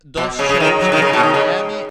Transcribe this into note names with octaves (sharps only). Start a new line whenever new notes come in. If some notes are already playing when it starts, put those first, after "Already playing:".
B2
C#3
C#3
D#3
F#3
D#3
C#3
B2
D#3
C#3